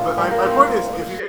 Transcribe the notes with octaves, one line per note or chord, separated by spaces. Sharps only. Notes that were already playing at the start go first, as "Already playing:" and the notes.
Already playing: A2 E3 A#3 D4 F4
G3 G4
A#3 A#4
C4 C5